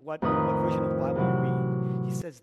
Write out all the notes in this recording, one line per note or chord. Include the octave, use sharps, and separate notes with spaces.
F2 A2 D#3 F4 B4 D#6
C3 E3 F#3